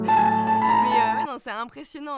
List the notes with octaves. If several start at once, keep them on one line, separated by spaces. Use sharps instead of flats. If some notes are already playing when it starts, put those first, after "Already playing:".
Already playing: A2 F#3 A3
A5
G#5
A5
B5
A#5
A5